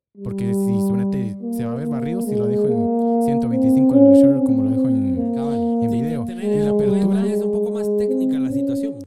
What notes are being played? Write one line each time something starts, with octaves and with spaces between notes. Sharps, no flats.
G3
A#3
A#3
G#3
A#3
C4
C#4
C4
C4
A#3
G#3
G3
G#3
G#3
C4
C#4